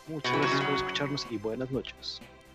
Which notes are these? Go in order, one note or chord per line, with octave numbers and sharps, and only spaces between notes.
B2
E3
F#3
C#3
F#3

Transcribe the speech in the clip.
Muchas gracias por escucharnos y buenas noches.